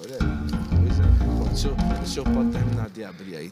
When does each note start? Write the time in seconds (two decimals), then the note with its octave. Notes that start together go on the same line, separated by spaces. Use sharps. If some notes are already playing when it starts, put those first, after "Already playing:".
0.20 D2
0.53 F3
0.72 F2
0.90 C#4
1.03 A#1
1.21 A#1
1.46 D1
1.65 A3
1.78 F3
1.90 C#4
2.26 A#3
2.55 A1